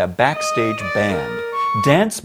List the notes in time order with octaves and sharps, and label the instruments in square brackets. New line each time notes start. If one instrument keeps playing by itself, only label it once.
[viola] D#5
D5
A#4
C#6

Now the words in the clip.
a backstage band, dance